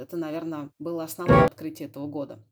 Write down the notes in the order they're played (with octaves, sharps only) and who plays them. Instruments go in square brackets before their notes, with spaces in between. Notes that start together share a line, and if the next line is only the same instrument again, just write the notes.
[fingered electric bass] A#1 D#2 C3 [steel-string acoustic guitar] E3 G4 [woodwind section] A#4 C#5